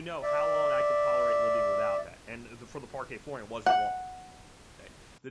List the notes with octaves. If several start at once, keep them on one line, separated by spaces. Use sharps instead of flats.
D5 E5
F#5